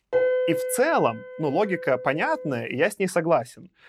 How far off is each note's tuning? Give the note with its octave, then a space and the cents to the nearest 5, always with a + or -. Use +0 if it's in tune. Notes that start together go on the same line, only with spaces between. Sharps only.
B4 +45